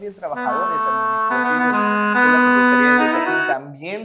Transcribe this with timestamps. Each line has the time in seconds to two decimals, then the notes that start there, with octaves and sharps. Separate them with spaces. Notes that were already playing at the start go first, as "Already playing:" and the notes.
0.35 B3
0.47 A3
1.30 B3
1.44 B3
1.59 B3
1.73 G#3
2.15 B3
2.99 D#4
3.13 E4
3.26 F#4